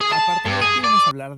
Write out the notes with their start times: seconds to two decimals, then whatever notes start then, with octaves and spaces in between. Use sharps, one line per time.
0.01 G#4
0.13 A5
0.45 G2
0.61 G#4
0.84 D5